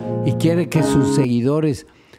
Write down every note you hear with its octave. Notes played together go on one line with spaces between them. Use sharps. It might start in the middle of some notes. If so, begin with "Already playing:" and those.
Already playing: A#2 F3 G#3
C#3 G#3 D#4